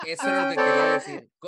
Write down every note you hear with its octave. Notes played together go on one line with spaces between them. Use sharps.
C#4 G5
C4 A4 C#5 D5 G5 A5